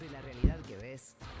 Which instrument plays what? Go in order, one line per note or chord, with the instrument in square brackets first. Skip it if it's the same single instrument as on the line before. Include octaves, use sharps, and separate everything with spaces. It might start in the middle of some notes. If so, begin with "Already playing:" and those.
[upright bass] C4